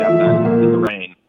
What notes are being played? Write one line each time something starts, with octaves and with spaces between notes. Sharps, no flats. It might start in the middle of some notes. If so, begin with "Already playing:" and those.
Already playing: A3 E5
F3
A#2
A#3
F3